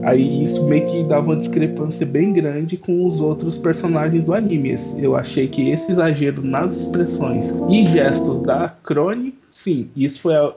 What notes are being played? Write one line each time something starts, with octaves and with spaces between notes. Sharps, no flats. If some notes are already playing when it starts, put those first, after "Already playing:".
Already playing: A#2 F3 A#3
C5
G4
F2 D3 G3 A#3 G4
F4
D4
E4
F2 E3 A#3
E4
D4
E4